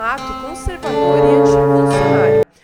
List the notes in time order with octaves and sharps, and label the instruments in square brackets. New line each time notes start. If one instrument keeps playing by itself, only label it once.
[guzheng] C4
[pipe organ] C#3 [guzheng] A3 D4
[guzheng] A2 G3